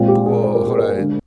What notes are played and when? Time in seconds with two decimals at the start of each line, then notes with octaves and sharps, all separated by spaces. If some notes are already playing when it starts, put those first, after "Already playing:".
Already playing: A#2 G#3 C4 F4
0.08 G4
0.26 G#4
0.43 C5
0.55 A#4
0.67 G#4
0.78 A#4
0.98 D3 G#3